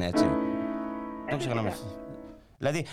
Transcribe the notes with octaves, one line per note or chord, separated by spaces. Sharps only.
A3 C#4 D#4 E4 B4